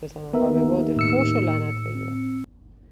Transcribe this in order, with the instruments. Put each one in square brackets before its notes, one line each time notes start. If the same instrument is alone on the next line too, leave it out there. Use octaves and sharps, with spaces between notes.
[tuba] D#2 [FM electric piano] B3 A#4 E5
[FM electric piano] A2 E6 C#7
[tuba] C4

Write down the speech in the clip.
بزنم و به باد فوش و لعنت بگیرم.